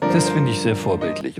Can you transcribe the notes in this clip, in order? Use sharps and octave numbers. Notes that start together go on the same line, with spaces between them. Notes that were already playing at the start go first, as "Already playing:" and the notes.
G2 D3 F3 A#4 D5
C5
A#4
C5
D#5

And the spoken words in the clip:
Das finde ich sehr vorbildlich.